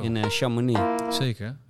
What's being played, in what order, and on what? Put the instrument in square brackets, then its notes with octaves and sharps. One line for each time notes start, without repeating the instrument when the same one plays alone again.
[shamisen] A#4
[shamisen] F3 [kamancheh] A#3 E4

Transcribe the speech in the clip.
in eh, Chamonix. Zeker.